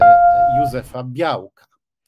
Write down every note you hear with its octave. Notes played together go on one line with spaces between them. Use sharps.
F5